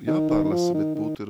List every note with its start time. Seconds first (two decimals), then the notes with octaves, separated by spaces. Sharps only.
0.07 D#3
0.29 D#3
0.44 D#3
0.52 F3
0.74 D#3
0.95 D#3